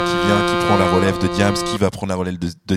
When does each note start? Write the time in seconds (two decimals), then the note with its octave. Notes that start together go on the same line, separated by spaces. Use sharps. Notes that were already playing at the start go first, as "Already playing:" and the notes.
Already playing: F3
1.05 E3
1.10 F3